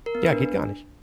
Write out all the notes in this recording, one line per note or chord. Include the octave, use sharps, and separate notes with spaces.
A#4
B3
B4
D4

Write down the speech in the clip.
Ja, geht gar nicht.